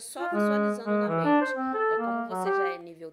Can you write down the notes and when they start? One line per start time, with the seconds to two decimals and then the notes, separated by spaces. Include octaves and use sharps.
0.18 F4
0.33 G#3
0.85 G#3
1.08 E3
1.25 D4
1.41 C5
1.56 C4
1.74 A4
1.99 A#3
2.29 F#3
2.46 G4